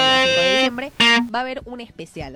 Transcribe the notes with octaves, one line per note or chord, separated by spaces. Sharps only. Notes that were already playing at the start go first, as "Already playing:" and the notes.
Already playing: C4
A#3